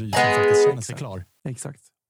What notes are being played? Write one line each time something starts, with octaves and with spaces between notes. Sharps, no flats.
G#3 B3 D#4 G#4